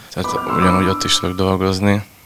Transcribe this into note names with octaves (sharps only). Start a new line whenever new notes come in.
B3 B5 D6
B3 D6 F6
C6 E6
D4 B5 D6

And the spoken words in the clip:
Tehát ugyanúgy ott is tudok dolgozni,